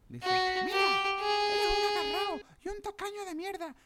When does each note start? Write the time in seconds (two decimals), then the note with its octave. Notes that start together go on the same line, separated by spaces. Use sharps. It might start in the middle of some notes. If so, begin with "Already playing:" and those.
0.23 F#4
0.72 G4
1.21 G#4